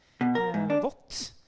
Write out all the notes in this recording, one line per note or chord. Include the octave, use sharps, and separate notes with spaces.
B2
A#4
G#2
D4